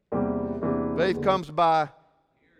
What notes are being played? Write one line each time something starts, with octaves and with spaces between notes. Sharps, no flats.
E2 C3 E3 G3 A#3
E2 C3 E3 A#3 D4
E1 E2 D3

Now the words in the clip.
Faith comes by